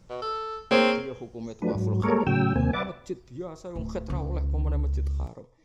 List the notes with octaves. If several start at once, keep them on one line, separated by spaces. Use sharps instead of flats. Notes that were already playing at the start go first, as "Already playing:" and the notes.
B2
A4
A#3 C4 G#4 C#5
F3 F#3 A3 D4 B4
G#2 F#3
G3 G#3 A#3 A4 A#4 C#5
A2 C#3 F#3 G5 E6
D#2 C3 A#3 C4 G#5
B4 D5 E5 F#5 D6 A6
D1
C#2